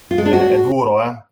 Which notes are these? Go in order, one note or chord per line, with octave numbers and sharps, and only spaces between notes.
F4
G#3
D4
F#4